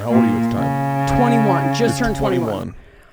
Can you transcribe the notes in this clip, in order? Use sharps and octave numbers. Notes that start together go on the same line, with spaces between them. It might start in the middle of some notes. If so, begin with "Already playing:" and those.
A#2
C#3